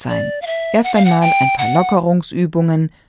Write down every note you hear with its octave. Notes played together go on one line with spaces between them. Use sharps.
D5
F5
E5
F#5
F5
F#5
G5
F#5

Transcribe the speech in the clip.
sein. Erst einmal ein paar Lockerungsübungen,